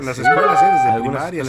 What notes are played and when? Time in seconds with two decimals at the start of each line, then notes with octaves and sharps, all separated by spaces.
0.24 F#5
0.30 A4
0.36 C#5
0.42 G#4
0.48 G5